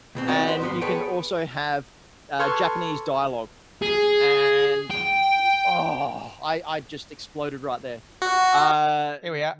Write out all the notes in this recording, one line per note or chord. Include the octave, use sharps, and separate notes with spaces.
C#2 B2 C4
C4 D#4 F#4 D5 D#5
G4 B4 C5
D#2 G#2 B3 F#4 B4 C6
G#4 A4 B4 C#5 F#5 G5
A4 B4 C6 C#6 F6 G#6
G#4
G5
F#4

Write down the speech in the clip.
and you can also have uh, Japanese dialogue, and oh, I I just exploded right there. Uh, Here we are.